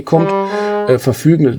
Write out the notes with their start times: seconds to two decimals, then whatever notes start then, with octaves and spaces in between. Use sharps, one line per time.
0.16 G3
0.50 G#3